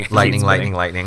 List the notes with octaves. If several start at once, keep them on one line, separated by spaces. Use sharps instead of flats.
C3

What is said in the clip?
and keeps Lightning, spinning. lightning,